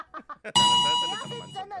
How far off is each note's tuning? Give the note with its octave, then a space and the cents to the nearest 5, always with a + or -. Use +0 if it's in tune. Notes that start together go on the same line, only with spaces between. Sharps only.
B5 -30